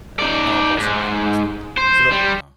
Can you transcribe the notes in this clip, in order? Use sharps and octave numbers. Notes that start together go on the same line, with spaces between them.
D#4 D5
G#2
C5
G3